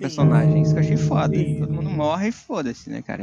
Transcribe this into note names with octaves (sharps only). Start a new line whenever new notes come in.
D2 G#2 D#3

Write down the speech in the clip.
personagem. Isso que eu achei foda. Sim. Todo mundo morre e foda-se, né, cara?